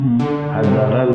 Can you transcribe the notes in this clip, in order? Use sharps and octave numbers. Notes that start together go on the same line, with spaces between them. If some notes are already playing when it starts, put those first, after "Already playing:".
D3
C3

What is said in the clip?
حداقل